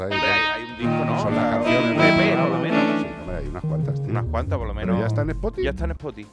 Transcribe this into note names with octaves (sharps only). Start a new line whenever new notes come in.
D#4
A#2 D#3
A#3 D4
A#3 D#4 E4
D#3 F#3 E4
E3
A3 C#4 D4
D1
D#3
C#3
A#2
D#2
F#2
A#1
F#3
A2
F#1
B1
C#2